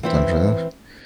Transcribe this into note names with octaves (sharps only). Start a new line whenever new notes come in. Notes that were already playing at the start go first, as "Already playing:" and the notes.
E3 C4 E5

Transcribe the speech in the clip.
tu alrededor.